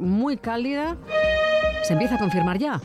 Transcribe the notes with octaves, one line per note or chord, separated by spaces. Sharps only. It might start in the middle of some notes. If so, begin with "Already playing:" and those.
D#5
G#5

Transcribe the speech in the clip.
muy cálida, se empieza a confirmar ya.